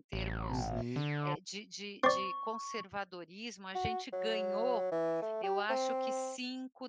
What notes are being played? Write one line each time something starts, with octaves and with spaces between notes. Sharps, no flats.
A1
D3
C4 D5 C#6
F#4
F#3
E3
A3
G4
C4